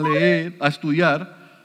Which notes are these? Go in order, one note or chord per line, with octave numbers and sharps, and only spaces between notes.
B5
C#6
C#5
D5